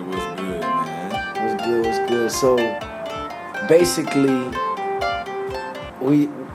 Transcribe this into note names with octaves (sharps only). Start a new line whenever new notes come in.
F4 A4
A3
C4 F4
G4
D5 G5
G4
F5 A5
G4
D5 G5
F4
D5 F5 A5
A3
D4 A4
F4
C5 G5
C4
A4 F5
C4
A4 C5
G4
D5 F5
G4
C5 A5
D4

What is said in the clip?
What's good, man? What's good? What's good? So, basically, we